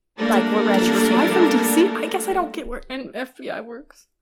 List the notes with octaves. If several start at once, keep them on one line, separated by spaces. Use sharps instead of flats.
G3 A3 A#3 D4 A4 A#4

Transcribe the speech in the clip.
It's Like, we're ready, Did you we're fly taking from over. DC? I guess I don't get where an FBI works.